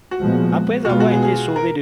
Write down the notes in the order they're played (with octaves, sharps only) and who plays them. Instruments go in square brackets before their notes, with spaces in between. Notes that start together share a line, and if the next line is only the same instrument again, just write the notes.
[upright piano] F#4
[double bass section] A#2 F3 G#3 B3
[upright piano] F#4
[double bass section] B2 G#3 B3 [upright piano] F4
[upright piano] F#4
G#4
G#4
A#4